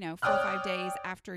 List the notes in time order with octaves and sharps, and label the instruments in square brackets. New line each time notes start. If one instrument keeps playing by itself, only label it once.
[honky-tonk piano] C#5 D5 G5 D#6 F6 F#6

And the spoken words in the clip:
know, 4 or 5 days after